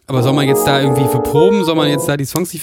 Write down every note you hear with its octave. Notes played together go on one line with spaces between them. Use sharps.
D#2 A2 D#3 C4 D#4 F#4
F#3 A#3 D#4 G#4
A#3 B3 D4 G#4 A4
A#4
G#1 E3 F3 B4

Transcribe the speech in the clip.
aber soll man jetzt da irgendwie für proben, soll man jetzt da die Songs nicht